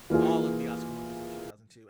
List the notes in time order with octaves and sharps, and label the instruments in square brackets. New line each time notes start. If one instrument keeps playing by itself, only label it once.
[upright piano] E3 A#3 F4 G#4